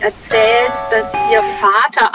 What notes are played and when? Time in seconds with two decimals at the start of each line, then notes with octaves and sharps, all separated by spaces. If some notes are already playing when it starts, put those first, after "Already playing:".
0.31 C#5 E5 F#5 A5 D6
1.14 G4 G#5